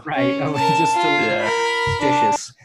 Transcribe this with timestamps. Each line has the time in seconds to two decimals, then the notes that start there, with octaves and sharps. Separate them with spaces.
0.14 C#4
0.55 A#4 A5
0.94 F4
1.41 A#4 B5
2.01 D4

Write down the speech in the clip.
Right, just a yeah, stitious.